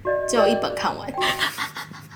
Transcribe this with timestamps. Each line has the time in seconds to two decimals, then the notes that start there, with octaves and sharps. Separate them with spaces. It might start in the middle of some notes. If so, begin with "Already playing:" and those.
0.05 F#4 D5 D#5
0.36 G#4 A#4 D5 D#5 G5
1.14 F#4 G5